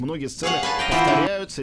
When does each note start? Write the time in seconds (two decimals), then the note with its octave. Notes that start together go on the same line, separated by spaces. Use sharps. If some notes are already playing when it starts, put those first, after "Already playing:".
0.43 G#4 C#5 F5 F#5
0.63 B4 G#5 A5
0.79 D#5 F5 G5
0.91 E3 B3 F4 B4 C5
1.07 D3 E3